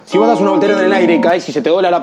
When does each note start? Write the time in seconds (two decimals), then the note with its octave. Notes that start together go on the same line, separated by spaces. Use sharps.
0.12 D#4 C#5 G#5 A#5 D#6
0.66 A#3 D#4 G4 A4 C#5 D#6
0.94 F#3 A3 A#3 C5 D5 A#5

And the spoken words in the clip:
si vos das una voltereta en el aire y caes y se te dobla la